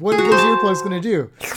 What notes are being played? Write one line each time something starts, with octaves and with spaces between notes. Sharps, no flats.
G#4
F#4
A#5
C5
A5